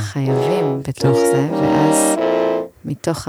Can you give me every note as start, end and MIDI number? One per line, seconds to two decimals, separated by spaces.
0.25 0.77 51
0.25 0.77 52
0.25 0.77 54
0.25 0.77 68
1.00 1.38 61
1.00 1.38 65
1.00 1.38 70
1.49 2.13 55
1.49 2.13 58
1.49 2.13 61
1.49 2.13 63
2.16 2.60 41
2.16 2.60 46
2.16 2.60 64
2.16 2.60 65
2.16 2.60 69
2.16 2.60 72